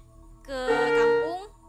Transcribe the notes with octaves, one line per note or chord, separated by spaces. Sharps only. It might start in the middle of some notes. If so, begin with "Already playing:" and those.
D3 A#4